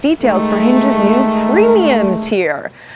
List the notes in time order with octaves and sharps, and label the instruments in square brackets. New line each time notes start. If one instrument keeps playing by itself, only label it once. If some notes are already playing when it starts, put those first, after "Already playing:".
[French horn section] D#3 G#3 A3